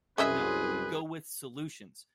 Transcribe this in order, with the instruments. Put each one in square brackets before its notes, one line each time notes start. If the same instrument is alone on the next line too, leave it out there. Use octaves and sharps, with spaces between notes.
[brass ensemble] C2 F#2 C4 [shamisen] C#4 D#5 E5 [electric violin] G#4 [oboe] B4